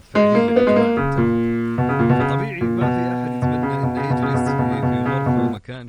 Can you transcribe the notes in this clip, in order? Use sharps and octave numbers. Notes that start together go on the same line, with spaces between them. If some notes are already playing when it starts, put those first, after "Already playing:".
G#3
A#3
A#3
B3
G#3
A#3
C#3
A#2
B2
C#3
A#2
B2
C#3
A#2
B2
B2
C#3
B2
C#3
B2
C#3
B2
C#3
B2
C#3
B2
C#3
B2
A#2